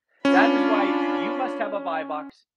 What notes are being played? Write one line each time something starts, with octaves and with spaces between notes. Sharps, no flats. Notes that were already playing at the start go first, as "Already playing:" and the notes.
C#4 D4 F4 B5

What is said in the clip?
That is why you must have a buy box.